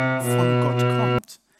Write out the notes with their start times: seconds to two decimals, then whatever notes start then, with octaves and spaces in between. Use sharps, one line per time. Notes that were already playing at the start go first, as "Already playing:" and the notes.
Already playing: C3
0.24 B2
0.75 B2